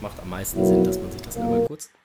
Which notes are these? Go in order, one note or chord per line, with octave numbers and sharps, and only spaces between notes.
B1 B2 F#3 A#3 E4
B1 A#2 A#3